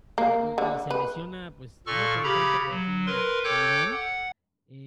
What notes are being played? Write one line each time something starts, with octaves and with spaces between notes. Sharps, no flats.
A#3
D3
B4
A#2 A4 C#6 F6
C#3 G4 A#5 B5
F#3
A#4 B4 C6
A4 C#5 G5 D6 F#6 G6
F#5